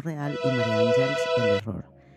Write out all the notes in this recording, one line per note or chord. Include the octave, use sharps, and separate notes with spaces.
B4 E5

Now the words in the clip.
real y María Ángels el error.